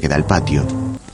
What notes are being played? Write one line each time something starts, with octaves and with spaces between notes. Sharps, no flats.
A#1 D#2 G#2 E3
F2 G#2 D3 D4
F#2 A2 C4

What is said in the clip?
que da al patio.